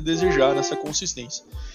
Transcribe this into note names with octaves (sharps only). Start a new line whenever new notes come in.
F4 G4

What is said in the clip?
desejar nessa consistência.